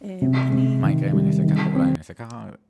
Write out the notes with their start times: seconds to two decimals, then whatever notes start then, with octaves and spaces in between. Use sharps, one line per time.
0.22 C3
0.52 C3
0.84 D#3
1.13 G3
1.44 D#3
1.75 C4